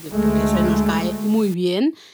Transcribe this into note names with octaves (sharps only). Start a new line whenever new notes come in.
D2 G#3 A3